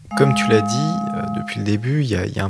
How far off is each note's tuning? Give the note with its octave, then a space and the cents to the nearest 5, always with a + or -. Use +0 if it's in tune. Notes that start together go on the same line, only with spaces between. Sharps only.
G#3 +0 F5 +0 D#6 +40